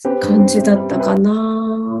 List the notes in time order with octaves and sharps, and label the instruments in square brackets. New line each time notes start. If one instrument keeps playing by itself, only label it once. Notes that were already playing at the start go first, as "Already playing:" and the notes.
[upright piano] C4 G4 B4
G2
C4
C3
G3
C3
B4